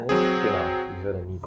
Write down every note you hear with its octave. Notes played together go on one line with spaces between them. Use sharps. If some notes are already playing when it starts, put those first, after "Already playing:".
F#3 C4 G#4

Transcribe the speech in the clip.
Mhm, Genau, die Hürde niedriger.